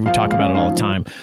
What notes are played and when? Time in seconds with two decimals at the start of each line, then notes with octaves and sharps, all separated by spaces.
0.06 F3 F5
0.22 G#3
0.30 F5
0.39 C#4
0.54 G#2 F5
0.70 F3